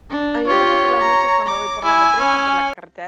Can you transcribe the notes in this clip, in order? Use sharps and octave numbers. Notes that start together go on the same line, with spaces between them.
D4
F4 G4 C#5
A#5
D6
E4 G#5
C#4